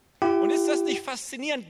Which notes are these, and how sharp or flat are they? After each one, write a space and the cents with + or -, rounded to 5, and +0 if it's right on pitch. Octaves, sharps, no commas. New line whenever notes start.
E4 +40 G4 +0 F#5 +35